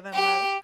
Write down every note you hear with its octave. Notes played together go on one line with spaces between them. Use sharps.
G4